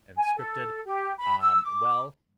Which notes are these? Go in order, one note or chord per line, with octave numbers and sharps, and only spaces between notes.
G#5
A4
G4
B5
E6
D6